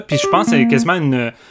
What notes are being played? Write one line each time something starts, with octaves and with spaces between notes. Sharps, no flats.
D5
G4
E4
A#3